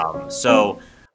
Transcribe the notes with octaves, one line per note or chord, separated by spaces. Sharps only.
C#4
C4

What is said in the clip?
Um, so